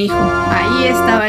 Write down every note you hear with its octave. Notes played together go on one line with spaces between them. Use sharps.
F#2 F4 D6 F6